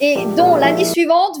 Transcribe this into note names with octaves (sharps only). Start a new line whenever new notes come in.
A#1 G4
A#2 F3 G#3 F4
F4
A#1 E4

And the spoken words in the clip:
et dont l'année suivante,